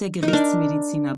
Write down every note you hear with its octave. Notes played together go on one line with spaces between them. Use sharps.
D#4
A#4
D4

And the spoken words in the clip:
der Gerichtsmediziner